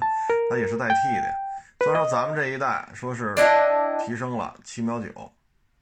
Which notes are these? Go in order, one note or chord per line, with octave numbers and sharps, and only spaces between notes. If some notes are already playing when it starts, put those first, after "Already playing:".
A5
A#4
G5
B4
D#5
D4 E4 D#5 G5